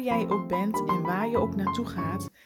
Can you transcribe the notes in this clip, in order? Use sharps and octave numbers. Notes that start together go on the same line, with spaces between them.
F3 A3 C4 B5
C6
B5
D#3 G3 A#3 D4 G4 B5
C6
B5
A#5
F#2 C#3 F3 A3 B5
C6
G2 D3 F3 G#3 C#4 C#6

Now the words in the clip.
jij ook bent en waar je ook naartoe gaat,